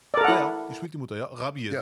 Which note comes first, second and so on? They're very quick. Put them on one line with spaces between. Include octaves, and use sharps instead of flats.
D5 A#4 A4 F#5 E4